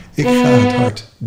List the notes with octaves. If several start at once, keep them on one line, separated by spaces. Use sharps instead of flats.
B3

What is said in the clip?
Ik ga het hart